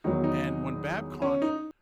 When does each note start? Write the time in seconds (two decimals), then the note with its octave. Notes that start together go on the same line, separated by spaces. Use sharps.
0.04 E2 D#3 F#3 D#4
0.24 D#4
1.22 C#4
1.42 D#4